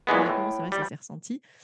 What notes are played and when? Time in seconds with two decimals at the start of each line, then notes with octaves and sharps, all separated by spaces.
0.07 A#2 E3 G#3 B3
0.26 A2
0.72 G3